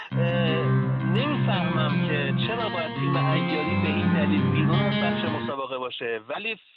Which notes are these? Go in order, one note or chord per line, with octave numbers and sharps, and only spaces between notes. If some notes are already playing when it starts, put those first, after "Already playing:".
C2
C2
C3
C2
C2
C2
A#2
C2
F3
C2
F3
C2
C2
A#2
A#3
A#3
C#3
C4
F3
C4
G2
G#3
F3
G2
C3
C#2
G#3
G#3
A#2
A#2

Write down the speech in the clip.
نمی‌فهمم که چرا باید فیلم عیاری به این دلیل بیرون از بخش مسابقه باشه ولی